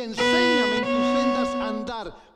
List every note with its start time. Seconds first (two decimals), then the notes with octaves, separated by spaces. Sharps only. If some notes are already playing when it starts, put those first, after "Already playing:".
0.17 B3 B4
0.86 B3 C#5